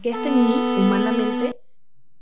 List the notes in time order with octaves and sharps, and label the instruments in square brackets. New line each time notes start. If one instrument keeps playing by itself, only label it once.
[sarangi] B3 [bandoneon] A4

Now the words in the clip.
¿Qué está en mí humanamente?